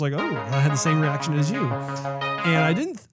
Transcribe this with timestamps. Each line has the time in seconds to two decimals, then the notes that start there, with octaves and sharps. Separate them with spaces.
0.18 G#3 A#4
0.36 C#3
0.52 C#3 C#5
0.70 G#3
0.86 C#3 D#5
1.03 G#3
1.20 C#3
1.37 C#3
1.54 G#3
1.71 C#3
1.88 C#3
2.04 C#3
2.21 C#3 D#5
2.38 G#3
2.44 F5
2.55 C#3 F5